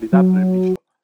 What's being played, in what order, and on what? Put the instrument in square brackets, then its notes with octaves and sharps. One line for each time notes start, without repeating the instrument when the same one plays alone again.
[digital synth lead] F#3